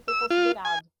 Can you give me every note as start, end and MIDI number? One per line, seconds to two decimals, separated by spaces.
0.08 0.26 88
0.30 0.52 65
0.65 0.79 80